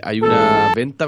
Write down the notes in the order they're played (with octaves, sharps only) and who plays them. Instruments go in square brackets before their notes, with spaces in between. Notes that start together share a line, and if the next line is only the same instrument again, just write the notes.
[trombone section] A1 G#2 G#3 A4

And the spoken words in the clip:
hay una venta